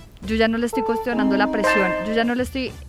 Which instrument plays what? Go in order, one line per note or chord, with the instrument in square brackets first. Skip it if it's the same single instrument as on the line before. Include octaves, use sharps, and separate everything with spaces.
[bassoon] A4
[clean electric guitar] C4 G#4 [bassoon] D#4
[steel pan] C5 A5 [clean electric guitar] D#5